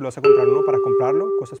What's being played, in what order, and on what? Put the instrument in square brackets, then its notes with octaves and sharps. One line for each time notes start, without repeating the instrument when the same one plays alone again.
[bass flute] G4 [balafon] G#4